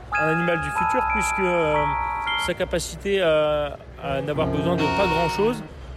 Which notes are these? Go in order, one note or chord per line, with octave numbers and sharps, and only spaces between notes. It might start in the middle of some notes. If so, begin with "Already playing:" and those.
G#5 D#6 F6 G#6 D#7 E7
A5 B5 E6 D#7
D7
A#5 C#6 B6
F6 C7 G7
E3
F#2 C3 F3
F#4 A#4
D#3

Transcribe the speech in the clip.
un animal du futur, puisque sa capacité à, n'avoir besoin de pas grand chose